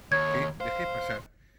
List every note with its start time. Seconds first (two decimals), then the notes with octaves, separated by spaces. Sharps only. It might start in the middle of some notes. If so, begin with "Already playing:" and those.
0.12 D#2 C#5 G#6
0.60 C5 F5